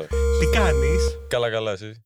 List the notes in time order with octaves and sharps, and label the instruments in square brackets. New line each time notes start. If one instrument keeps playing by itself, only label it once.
[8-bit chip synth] C#2 A#4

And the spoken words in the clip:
Τι σωστό. κάνεις, Καλά, καλά, εσύ.